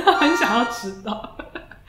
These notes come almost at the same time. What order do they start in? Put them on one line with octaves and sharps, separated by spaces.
F6 D6 A#5